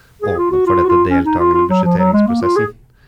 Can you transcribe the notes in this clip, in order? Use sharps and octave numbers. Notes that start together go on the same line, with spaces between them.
G#4
F4
F#4
F4
F#4
F4
C#4
D#4
F4
F4
F#3
F3
F#3
G#3
A#3
F4
G#4